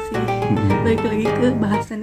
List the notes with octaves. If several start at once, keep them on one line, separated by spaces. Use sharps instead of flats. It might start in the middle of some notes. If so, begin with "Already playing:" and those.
Already playing: A4
A#2 G3 F#4
G4
G#4
A4
G#2 D#3 G3 A#4
A4
G#2 D#3 G3 G#4
A#4